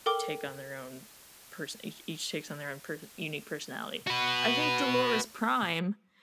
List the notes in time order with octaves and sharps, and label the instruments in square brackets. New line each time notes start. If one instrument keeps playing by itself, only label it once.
[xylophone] A4 A#4 G5 D6
[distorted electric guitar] F#4 B4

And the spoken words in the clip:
take on their own person, each, each takes on their own per- unique personality. I think Dolores Prime,